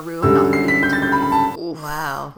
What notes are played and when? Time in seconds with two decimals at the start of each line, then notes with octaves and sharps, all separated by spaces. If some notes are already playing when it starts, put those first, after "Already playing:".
0.22 F#2 D3 G3 E6
0.53 C7
0.68 B6
0.83 G6
0.93 A6
1.02 G6
1.12 B5
1.22 B5
1.32 A5